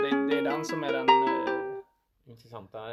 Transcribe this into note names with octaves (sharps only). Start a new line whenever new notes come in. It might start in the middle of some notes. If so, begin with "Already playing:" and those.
Already playing: G#4
C#4
A#4
E4
E4
A#4
G4 A#5
E4
G4